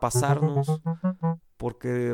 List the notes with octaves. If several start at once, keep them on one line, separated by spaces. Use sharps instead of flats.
B2
C#3
D#3
C#3
D#3
E3
F#3
E3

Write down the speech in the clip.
pasarnos porque